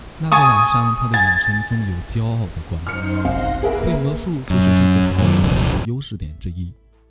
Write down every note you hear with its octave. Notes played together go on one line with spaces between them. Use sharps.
G#5 A5 C#6 D#6
G#5 A6
F#2 D#4 C5 F6 C#7
G1 C2 C4 F5 F#5 C6 A#6
A#3 G#4 A#4 B4 E5
F#2
F#2 D#3
D#1 C2 F3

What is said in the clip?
那个晚上，他的眼神中有骄傲的光。会魔术就是这个小伙子的优势点之一。